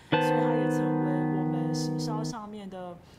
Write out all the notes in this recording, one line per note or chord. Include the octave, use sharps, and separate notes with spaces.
D#3 B3 B4 C5 A5